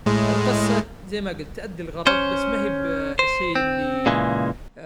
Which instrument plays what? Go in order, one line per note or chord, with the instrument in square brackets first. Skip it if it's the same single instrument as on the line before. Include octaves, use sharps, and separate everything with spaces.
[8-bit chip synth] A2 G#3
[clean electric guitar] C#4 C5
C5
C4
A#2 C#3 E3 G#3